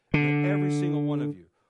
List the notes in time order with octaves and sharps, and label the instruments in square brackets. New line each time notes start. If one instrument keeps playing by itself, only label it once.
[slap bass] D3